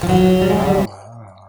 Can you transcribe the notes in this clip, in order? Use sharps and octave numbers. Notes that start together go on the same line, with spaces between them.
F3
F#3
G3
G#3
G3